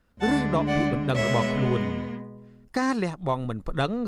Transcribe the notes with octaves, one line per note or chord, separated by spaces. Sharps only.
D2 D3 G#3 D4 F#5 A5
D5 F#5
B2 G#3 B3 C#5 E5